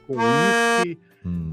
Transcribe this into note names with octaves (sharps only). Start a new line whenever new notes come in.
A#3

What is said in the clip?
com whisky, hum.